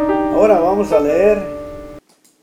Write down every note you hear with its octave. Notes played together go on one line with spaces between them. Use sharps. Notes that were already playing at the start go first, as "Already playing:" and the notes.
Already playing: D4 D#4
G4
A4
D4